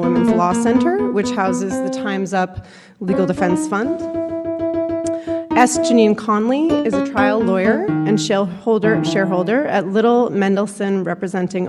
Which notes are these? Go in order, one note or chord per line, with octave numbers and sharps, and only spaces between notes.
B3
A#3
A3
A#3
A#3
B3
B3
B3
B3
C4
C4
C#4
D4
D#4
E4
E4
E4
E4
E4
E4
E4
E4
E4
E4
D#4
E4
D4
C#4
C4
A#3
A3
D#3
E3
D#3
E3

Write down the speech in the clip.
Women's Law Center, which houses the Time's Up Legal Defense Fund. S. Jeanine Conley is a trial lawyer and shareholder, shareholder at Littler Mendelson, representing